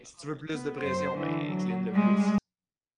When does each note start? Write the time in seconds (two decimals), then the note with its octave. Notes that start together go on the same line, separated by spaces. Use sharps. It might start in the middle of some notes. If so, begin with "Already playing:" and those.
0.51 B3
0.81 F#2 C5
1.15 D3 E3
1.47 F#3
1.91 G3 G#3